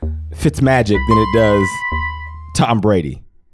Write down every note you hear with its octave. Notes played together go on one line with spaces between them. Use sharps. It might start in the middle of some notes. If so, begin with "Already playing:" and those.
D#2
C2 B5
C6
D#2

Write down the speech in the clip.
Fitzmagic than it does Tom Brady,